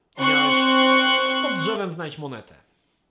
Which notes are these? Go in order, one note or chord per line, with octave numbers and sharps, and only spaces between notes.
C4 C6 C#6 F#6